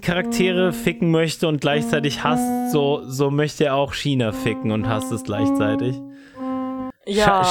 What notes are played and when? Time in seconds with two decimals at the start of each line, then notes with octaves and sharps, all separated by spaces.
0.16 A#3
1.71 A#3
2.23 B3
4.31 C4
4.82 C4
5.34 C#4
6.37 C4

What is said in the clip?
Charaktere ficken möchte und gleichzeitig hasst, so, so möchte er auch China ficken und hasst es gleichzeitig. ja.